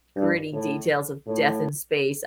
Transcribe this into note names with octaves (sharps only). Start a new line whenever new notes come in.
G2
A2
A2